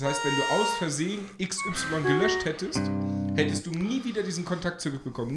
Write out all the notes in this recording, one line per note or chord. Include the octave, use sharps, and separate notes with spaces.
A#4 A#5
C#6
C4
F#4 G#5
A#5
G2 C3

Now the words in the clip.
Das heißt, wenn du aus Versehen XY gelöscht hättest, hättest du nie wieder diesen Kontakt zurückbekommen.